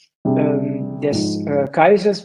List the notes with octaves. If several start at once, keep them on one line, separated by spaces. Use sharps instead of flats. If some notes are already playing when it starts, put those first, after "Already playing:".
C3 G3 D4 G#4
G#2 F3 G#3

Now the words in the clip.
ähm, des äh, Kaisers.